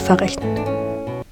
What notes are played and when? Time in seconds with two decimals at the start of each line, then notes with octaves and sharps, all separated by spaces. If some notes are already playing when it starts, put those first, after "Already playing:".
Already playing: F#2 C#3 F#3 A3 C#4
0.41 G#2 E3 A3
0.57 D4
0.66 C#4
1.07 B2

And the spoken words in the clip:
verrechnet.